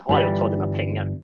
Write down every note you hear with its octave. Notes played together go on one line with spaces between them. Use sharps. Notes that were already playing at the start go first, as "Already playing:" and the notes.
G1 E3 G3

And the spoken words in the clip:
har är att ta dina pengar.